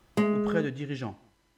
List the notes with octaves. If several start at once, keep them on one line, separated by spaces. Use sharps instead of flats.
G#3